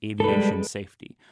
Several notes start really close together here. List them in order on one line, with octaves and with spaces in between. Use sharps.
A4 B4 G3 G#3